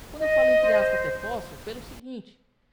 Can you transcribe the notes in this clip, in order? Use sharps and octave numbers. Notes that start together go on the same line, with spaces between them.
D#5
C5